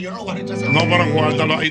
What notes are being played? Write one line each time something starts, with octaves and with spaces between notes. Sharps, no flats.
A2 G3 B3